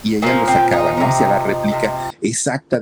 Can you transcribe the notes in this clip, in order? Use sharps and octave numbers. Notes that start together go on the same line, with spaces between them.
A#2 F3 A#3
C4
D#4
C3 F3
C3 F3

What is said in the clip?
y ella lo sacaba, ¿no? Hacía la réplica exacta